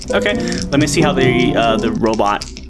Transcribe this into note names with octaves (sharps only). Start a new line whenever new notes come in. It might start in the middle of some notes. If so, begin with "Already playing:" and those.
G#2 B4
F3 A#3
F#2
D#3 F#3
G#4
F#2 F#4
F4
D#3 F#3
F4
D3
G#3 B3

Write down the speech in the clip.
Okay. Let me see how the uh, the robot